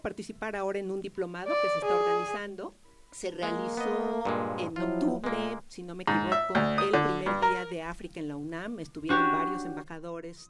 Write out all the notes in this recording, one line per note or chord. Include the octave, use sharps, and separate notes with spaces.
D5
G#4
G#3 A#3
B3 D#5
G2 A#2 G#3
F3 F#3 E4 F4
A#2 G#3 A#3 A#4
G#2
E5
D2
D#6
D3
G2
A#4
D4 F#4 G4 C#5